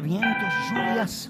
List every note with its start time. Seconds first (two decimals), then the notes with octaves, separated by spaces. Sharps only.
0.23 B4 G5
0.76 F#3 G4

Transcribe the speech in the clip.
vientos, lluvias,